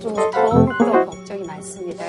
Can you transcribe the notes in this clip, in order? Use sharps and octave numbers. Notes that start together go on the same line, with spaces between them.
A4 D#5 C6
A4 C5 F5 F#5 B5
F2 C3 A3
C6 F#6
A#3 B3 G#4 C#5
E4 F#4 C5 D#5